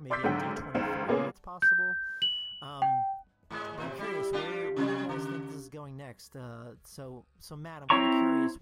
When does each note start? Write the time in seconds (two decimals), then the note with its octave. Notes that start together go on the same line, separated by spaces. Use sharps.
0.10 D5 C6 D6 E6 G6 B6
0.23 G#1 G#2 D3 F#3 F#5 G5
0.56 D2
0.75 F#1 C#2 D#3 C5 E7
1.07 A#2 C#3 A#3 B3 C#4 G#4
1.62 G6
2.22 F#7
2.82 G5
3.50 G#2 G#3
3.78 A2 C3
3.98 G3 E4
4.33 G3 D4 F4
4.76 C3 G3
5.09 C#3
7.90 C4 E4 C#5 A#5 C#6